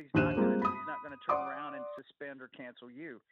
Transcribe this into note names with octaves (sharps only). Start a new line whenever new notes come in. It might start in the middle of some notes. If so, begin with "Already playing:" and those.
A#1 D#2 C5 F#6 D#7 E7
G3 G#3 A#3 C4 F4
B5 D#6
D5 F#5 C6 D6 D#6